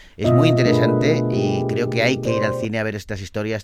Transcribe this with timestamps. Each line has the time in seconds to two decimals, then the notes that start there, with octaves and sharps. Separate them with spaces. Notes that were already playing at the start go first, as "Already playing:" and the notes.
0.24 B2 D3 B3 F4 D#5 E5
0.65 A3 D4 G#4 A#4 B4
1.33 G4 G#4
2.25 C5 D5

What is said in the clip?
es muy interesante y creo que hay que ir al cine a ver estas historias